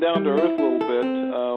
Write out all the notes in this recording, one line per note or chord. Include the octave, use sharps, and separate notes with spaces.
G3
E4
E4
A4
C4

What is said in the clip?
down to earth a little bit, uh,